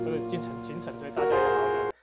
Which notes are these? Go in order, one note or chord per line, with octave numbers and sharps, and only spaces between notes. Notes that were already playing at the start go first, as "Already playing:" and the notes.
Already playing: A#2 F#3 A#3 F4
F#4 A#4
G#4 C5